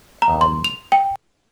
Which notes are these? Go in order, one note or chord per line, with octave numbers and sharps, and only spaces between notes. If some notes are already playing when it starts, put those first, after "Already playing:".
A#5
C6
F7
G5